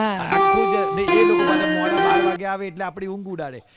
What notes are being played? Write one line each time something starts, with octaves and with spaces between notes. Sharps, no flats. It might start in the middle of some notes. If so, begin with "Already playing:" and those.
G4
F4
C#4
D#4
F4
G4
F4